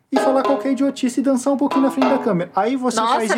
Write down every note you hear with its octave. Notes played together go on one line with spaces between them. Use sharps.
D#4 G#4
G#3
E3
C#3 B3 D4